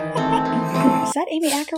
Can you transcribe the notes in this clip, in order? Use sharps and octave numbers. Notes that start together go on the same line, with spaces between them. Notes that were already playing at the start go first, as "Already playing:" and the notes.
Already playing: D#3 E3
A3 C4
E3
A3 C4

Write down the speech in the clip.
Is that Amy Acker?